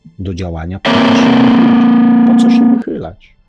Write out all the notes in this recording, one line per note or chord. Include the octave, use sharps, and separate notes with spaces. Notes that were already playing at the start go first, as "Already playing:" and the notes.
A#3 C4 A#4 C#5 E5